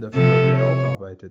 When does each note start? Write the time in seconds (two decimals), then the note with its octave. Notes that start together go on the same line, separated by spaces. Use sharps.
0.14 C3 F3 A4
0.56 C#5